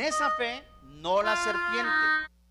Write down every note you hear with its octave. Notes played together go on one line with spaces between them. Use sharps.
D#5
F4
F4
D#4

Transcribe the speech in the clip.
esa fe, no la serpiente,